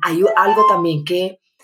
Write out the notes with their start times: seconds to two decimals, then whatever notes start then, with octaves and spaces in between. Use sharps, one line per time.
0.24 E5
0.34 A5
0.46 A5
0.57 C6